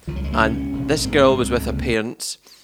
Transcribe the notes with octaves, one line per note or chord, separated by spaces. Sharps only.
C#2 F3
F#3
C#2 G#3
A#3
C3 C#4
C3
A#1
A#1
G#2 C4
A#3
G#2 C4
C#2
C#2
C3 A#3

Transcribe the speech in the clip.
and this girl was with her parents,